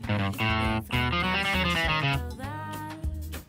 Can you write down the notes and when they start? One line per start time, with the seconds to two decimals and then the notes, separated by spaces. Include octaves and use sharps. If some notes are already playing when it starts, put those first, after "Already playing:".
0.09 G#2
0.19 G2
0.40 A2
0.93 B2
1.13 F3
1.24 F#3
1.34 G3
1.45 G3
1.55 F#3
1.65 F3
1.76 E3
1.89 D#3
2.03 C#3